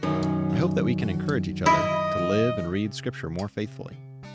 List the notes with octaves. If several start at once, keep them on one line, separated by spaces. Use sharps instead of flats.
F#2 D#3 C#4
E4 D#5